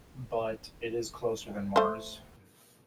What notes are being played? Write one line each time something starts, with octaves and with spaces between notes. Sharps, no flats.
A3 C5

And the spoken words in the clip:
but it is closer than Mars,